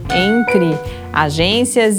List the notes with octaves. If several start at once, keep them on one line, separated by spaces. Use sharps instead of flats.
F#5
B4 D7